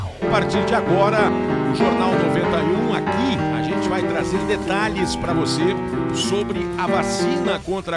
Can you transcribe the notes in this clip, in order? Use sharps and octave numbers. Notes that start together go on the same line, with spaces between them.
F3 G3 A3
C#3
F#2 G3 A3
C#3 F3
E2 F#3 G#3
C3 D#3
E2 G#3 A#3
C3 D#3 G3 A3
F#2 F#3 G#3
D#3
F#2 G3
D#3
G#2 G3
F#3
E3 G3
F#3
G#2 G3
E3
E2
C3 E3
E2 F#3
C3 E3
A#2
F3
A#2 G3
F3
G3